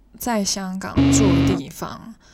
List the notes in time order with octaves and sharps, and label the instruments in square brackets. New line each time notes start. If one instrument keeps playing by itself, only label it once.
[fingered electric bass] E2 C3 C#4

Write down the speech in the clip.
在香港住的地方